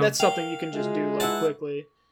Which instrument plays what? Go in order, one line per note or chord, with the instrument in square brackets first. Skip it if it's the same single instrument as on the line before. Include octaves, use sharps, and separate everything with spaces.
[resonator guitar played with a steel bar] A#4 G5 [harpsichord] F5
[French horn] G#3 [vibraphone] F4 F#4 E5
[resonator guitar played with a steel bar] E4 B4 [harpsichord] F#5 A5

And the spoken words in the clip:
that's something you can just do like quickly,